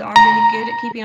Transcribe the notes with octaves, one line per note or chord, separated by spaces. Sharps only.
A#5